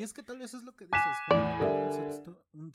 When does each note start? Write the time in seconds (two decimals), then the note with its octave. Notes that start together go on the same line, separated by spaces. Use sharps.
0.93 G#5 D6 F#6 B6 E7
1.31 E2 A2 D5
1.60 D3 G3 A4 A#4 E5